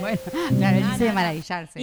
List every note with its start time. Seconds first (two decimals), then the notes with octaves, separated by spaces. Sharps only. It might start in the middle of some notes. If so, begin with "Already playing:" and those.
Already playing: C5
0.50 C3 G3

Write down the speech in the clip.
Bueno, claro, él No, dice no, de maravillarse.